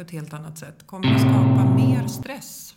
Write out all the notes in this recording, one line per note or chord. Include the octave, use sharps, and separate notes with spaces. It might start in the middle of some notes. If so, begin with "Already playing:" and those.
A2 C3